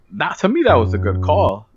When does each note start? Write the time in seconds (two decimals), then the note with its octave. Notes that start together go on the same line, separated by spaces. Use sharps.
0.69 F#2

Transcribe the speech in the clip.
That to me, that was a good call.